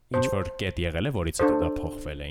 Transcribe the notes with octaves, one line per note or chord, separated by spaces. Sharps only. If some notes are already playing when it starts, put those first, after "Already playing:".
C5 A5
D4 A4 C5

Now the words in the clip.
ինչ որ կետ եղել է որից հետո դա փոխվել է